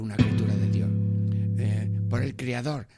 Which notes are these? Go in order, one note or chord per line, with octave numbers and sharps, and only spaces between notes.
G#2 F3 B3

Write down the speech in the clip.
una criatura de Dios, eh, por el Creador,